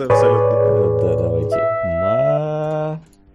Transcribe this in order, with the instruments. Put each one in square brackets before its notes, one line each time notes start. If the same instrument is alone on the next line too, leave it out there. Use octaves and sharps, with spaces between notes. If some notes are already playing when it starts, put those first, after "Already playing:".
[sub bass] A2 [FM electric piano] G#4 C#5 D5 [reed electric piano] B4
[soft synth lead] E5